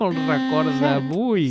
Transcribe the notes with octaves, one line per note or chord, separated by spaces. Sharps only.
C4